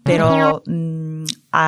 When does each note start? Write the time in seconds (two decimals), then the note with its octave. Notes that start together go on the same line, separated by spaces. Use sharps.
0.06 C#3
0.12 D4
0.18 G#3
0.24 A#2
0.30 C#4